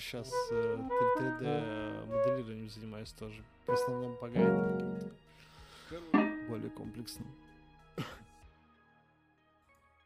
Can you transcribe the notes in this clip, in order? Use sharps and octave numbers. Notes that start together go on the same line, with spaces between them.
C3
B4
A#4
C4
B4
D#4
D3
D#4
C#5
B4
C#3 F#3 G#3 A#3 A#4
D4 D#4